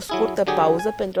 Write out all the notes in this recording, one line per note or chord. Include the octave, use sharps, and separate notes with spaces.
F#3 E4 G#4
D3 F#3 G4 G#4
G#5